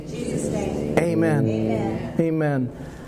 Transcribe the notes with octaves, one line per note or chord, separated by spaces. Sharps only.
D2
A2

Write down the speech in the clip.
In Jesus' name. Amen. Amen. Amen.